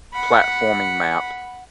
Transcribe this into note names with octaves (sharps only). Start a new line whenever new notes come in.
F#5 B5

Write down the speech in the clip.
platforming map